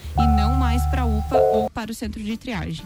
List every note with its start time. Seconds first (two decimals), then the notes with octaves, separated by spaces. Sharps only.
0.15 D2 D3 F#5 G5 E6
1.34 A4 C5 D#5 E5 F#5